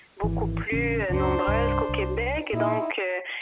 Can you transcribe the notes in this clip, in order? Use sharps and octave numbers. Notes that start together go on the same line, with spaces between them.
G#1 E3
A#1 D3 C#4
C#2 F#2 C#3 D4 C5
C2 G2
C2
A#2 D#4 E4